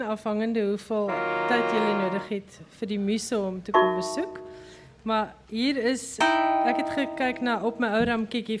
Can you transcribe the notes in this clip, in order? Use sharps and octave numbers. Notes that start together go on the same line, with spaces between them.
D#3 F#3 A#3 F4 A#4
D#4 F#4 A#4 E5 A5 C#6
D#4 E4 G5